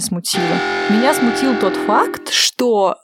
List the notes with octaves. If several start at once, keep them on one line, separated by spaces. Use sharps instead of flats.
F4 G4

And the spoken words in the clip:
смутила. меня смутил тот факт, что